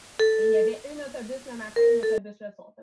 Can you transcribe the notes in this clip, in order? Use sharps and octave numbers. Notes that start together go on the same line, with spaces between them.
A4
A#4
A4